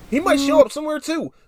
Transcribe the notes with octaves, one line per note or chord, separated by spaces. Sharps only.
C#4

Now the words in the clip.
He might show up somewhere too.